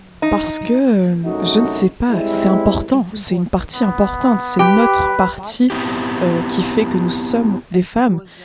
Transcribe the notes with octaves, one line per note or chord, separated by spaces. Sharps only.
D#4
C2 F#2 A3 D#4 F#4
G3 G#3 C4 E4
B3
G4 B4
B3 C4 E4 G4